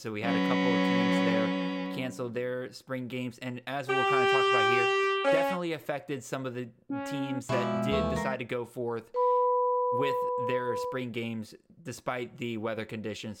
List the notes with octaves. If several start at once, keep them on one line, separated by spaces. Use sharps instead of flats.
F#3 C#4 B4
G4
C#4
C#4
B2 F3 G#3 E4 F#4 D5
D#2 E3 A3
A#3
B4 B5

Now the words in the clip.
So we had a couple of teams there cancel their spring games. And as we'll kind of talk about here, definitely affected some of the teams that did decide to go forth with their spring games despite the weather conditions.